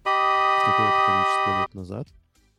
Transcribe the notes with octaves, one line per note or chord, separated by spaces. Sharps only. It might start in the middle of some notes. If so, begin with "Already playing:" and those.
G4 D#5 B5 D#6